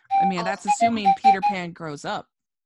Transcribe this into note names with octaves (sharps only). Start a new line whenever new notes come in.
G5
G#5
F5
G5
G5
G#5